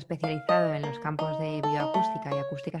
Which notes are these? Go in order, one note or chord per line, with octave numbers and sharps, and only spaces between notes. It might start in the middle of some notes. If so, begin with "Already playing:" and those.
F5
D#5
A#3
D#4
A4
D#4
A3
C#5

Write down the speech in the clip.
especializado en los campos de bioacústica y acústica